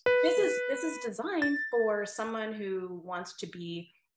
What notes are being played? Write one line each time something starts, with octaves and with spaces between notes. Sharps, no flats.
B4
A6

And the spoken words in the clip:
this is this is designed for someone who wants to be